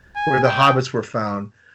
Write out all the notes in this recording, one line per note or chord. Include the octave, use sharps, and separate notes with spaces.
G#5
G5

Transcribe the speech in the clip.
where the hobbits were found.